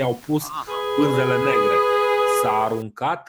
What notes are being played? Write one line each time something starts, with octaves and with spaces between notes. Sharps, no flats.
G#4 B4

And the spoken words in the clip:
au pus pânzele negre. S-a aruncat